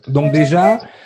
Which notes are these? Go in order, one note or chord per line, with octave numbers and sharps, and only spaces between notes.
D#5
E5
E5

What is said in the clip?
Donc déjà,